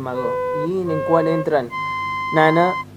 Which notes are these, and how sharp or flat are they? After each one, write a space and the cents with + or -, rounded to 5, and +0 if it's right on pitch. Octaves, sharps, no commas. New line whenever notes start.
B4 +30
C5 +40
C6 -15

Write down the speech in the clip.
mago. Y en el cual entran Nana,